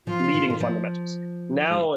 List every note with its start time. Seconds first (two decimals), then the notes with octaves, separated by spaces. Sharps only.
0.06 F3 F4
0.34 D#3
0.50 D#3
0.60 F3